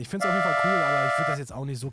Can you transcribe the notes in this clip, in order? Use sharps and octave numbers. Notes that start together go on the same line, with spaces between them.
D5 E5 F5